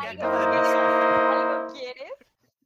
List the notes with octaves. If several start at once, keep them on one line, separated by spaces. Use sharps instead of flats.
A#3 D#4 E4 C5 D#5